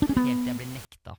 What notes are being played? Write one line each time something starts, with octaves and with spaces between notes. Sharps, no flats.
D4
C#4
B3